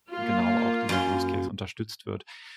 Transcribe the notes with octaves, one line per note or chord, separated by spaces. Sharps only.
A#3 F4
F#2 C6